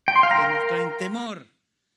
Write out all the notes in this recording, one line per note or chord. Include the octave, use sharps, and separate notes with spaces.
G5
C6
F5
A#5
A#4